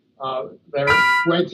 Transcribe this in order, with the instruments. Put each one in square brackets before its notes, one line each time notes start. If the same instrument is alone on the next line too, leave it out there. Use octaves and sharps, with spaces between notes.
[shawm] B5 [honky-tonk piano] F6 D7